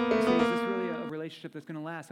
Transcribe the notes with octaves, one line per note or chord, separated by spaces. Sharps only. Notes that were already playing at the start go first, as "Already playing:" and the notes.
Already playing: A#3 B3
A3
B3
A#3